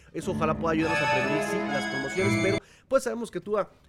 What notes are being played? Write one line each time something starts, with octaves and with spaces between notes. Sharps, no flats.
G#1 D2 G#2
D5 F#5 A5 D#6 E6 G#6
G#3 E4 F4 G#4
F#5 G#6
A#1 G#2 E4 D6 C7 C#7